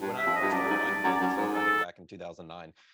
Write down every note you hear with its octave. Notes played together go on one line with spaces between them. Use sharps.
G2
E5
F2
D#5
G2
F#2 D5
G#2
G2
F#2
F#2
G#2
A4